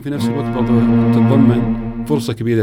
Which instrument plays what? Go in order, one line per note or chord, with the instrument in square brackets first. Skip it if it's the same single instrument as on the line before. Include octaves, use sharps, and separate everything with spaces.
[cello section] A#2 A#3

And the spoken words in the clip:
في نفس الوقت برضه تتضمن فرصة كبيرة